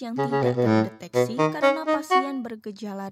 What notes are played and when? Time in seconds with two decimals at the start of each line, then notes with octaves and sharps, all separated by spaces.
0.18 C#3
0.30 C#3
0.42 B2
0.56 B2
0.66 A2
1.15 B2
1.38 D#3
1.62 C#4
1.87 D#4
2.11 F#4